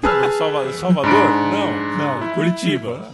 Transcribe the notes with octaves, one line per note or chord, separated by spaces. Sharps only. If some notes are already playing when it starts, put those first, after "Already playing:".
G#4 B4 A5 E6 F6
G#2 D4 B5 D7
E4